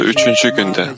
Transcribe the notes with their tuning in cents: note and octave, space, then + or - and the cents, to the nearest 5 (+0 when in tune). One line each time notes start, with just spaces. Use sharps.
D#5 -30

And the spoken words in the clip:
Üçüncü günde.